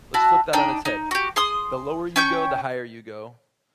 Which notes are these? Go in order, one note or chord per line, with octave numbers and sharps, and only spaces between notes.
E4 F#4 A5
D4 D#4 G5
D#4
F#4 G4
G#4 C6 D#6
C#4 G5 C#6 G6